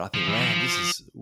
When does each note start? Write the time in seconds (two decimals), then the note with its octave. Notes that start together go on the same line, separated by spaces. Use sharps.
0.14 F3
0.28 E3
0.41 F3